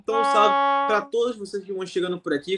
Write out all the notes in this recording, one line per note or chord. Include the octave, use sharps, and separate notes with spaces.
C#4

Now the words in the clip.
Então, um salve para todos vocês que vão chegando por aqui.